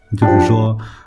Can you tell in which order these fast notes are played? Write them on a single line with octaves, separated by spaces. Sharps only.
D4 G4 F3